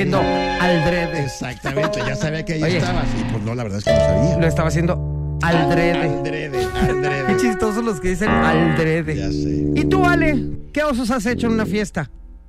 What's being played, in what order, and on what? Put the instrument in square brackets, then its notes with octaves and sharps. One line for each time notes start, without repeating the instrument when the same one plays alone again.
[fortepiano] C#3 F#3 [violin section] C5 D5 [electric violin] G#5
[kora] G#3
[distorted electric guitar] A#2 C4
[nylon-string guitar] D2 D5 E5
[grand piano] C#4 F4
[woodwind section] F#4
[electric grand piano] D#2 [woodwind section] F3 D5
[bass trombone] D2
F1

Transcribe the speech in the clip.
haciendo al drede. Exactamente, ya sabía que ahí Oye. estabas. Y pues no, la verdad es que no sabía. Lo estaba haciendo al drede. Al drede, al drede. Qué chistosos los que dicen al drede. Ya sé. ¿Y tú, Ale? ¿Qué osos has hecho en una fiesta?